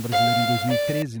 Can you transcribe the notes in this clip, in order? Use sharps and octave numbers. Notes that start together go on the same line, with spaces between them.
F5
D5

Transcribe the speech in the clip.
brasileira em 2013,